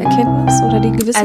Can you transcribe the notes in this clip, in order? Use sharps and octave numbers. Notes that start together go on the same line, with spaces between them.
C3 G#5
C2
C2 G5
C2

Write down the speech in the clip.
Erkenntnis oder die Gewissheit?